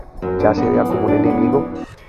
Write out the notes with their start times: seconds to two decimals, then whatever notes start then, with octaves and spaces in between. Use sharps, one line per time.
0.22 F#2
0.40 D4
0.57 B3
0.74 E3
0.91 F#2
1.08 D4
1.25 B3
1.42 E3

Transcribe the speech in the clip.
ya se vea como un enemigo